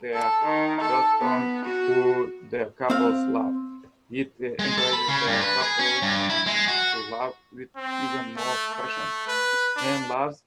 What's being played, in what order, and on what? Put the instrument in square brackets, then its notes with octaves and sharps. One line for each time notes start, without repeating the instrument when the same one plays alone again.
[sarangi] A4
D#3
A4
B3
F#4
[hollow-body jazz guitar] C4 F5
[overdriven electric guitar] G#3
A4
B5
C#3
G2
B4
G#4
C#4
G2
E4
G#3
F#4
[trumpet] C4
A3
A3
B4
D4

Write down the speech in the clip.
their birth song to the couple's love. It uh, encourages the couple to love with even more passion. And love's